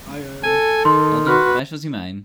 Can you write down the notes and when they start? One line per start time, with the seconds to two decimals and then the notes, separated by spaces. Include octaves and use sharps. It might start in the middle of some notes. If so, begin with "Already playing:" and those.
0.44 A4 G#5
0.85 D#3 C6
1.27 F#4 B4 C6 F6